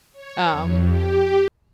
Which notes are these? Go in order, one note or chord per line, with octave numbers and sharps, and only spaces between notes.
C#5
F2
G4